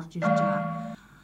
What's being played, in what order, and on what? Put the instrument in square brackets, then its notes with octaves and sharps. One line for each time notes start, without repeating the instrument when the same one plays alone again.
[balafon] E3 G3 A3 D5